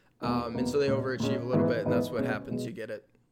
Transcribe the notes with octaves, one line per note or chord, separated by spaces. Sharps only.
E2 B2 A#3 D#4
E2 B2 A#3 D#4
A#2 G#3 C#4
A#2 G#3 C#4
G#2 E3 B3
G#2 E3 B3
B2 G#3 C#4
B2 G#3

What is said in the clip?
um, and so they overachieve a little bit, and that's what happens. You get it.